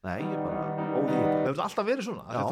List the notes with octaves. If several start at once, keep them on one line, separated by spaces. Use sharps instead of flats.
D#3 G3 B3 D#4
D#3 G3 B3 D#4
D#3 G3 B3 D#4
D#3 G3 B3 D#4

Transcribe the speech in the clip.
Nei, ég bara óði í þetta. Mér hefur alltaf verið svona af því Já.